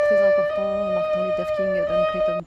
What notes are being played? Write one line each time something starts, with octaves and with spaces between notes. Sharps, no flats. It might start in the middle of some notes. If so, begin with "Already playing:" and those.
Already playing: D5
D#5
D5
D#5